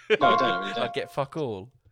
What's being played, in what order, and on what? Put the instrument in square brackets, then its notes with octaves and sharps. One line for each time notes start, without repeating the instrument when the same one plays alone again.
[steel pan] F5 C6 C#6